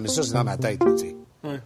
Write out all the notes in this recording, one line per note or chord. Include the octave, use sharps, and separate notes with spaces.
C4
C3
C3
F4
A#3 G4